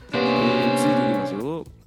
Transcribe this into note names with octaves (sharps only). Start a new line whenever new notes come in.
C3 A#3 B3 C#4 D4 C5